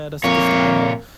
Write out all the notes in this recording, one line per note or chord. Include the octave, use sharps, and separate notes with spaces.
F2 A#2 A#3 C#5